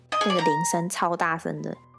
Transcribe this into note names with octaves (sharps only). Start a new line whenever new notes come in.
D#5
G#4
D5
A#5